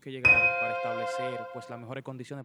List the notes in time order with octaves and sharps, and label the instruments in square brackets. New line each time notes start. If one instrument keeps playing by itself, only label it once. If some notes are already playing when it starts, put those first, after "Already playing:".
[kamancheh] C5 F5 [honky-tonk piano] D#7